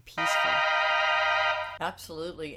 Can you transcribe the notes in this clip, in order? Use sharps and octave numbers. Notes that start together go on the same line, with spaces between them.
D#5 F5 G5 A#5 B5